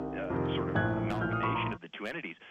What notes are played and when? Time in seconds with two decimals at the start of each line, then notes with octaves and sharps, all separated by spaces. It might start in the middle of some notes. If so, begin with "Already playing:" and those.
Already playing: C2 C3 D#3 G3
0.30 F2 C3 D#3
0.75 A#1 A2 F3 F#6 G#6
1.21 A#1 A2 F3 F6 G6
1.32 D#6 F6
1.43 B5 C#6
1.55 A#5 C6